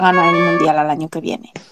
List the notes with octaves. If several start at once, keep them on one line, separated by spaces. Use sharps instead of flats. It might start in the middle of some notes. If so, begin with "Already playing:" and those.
C#5
C#6
D5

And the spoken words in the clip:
ganar el mundial al año que viene.